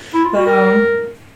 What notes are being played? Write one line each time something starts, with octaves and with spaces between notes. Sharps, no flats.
E4
F4
F#4
A#4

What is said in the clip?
Um,